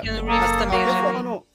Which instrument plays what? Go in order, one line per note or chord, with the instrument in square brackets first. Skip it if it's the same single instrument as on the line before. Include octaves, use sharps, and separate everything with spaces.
[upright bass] F#1
[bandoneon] A#3 [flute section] A4 A#5 D#6
[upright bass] F#3 [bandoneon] A#3 F#4 [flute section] A#4